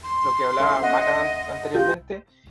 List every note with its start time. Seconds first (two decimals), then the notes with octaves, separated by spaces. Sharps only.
0.03 C6
0.60 C#4 A4 E5
0.83 D#5 F#5
1.75 F4 G4 G6